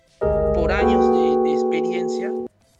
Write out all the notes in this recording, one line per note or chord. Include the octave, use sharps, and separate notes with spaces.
G1 C#2 G4 G#4 A#4 D#5
A#3 F#4 G#4 A4 B4 G5